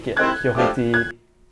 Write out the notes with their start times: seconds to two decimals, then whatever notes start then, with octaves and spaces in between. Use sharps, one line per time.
0.17 C3 D#3 G#3 C4 E4 F#6 G#6
0.55 A2 F3 A3 D4 G4
0.94 F#6 G#6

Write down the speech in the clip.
qui, qui, aurait été